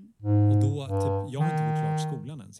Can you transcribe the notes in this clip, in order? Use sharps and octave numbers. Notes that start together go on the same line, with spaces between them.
G#2
G2
D#3